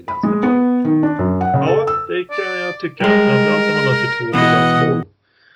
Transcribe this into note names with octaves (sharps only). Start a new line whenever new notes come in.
B5
G#3
B3
D#3
D4
F#2
F#5
C#3
A4
E6
D5
G3 G#3 A#4
B2 E3 D#5 F#5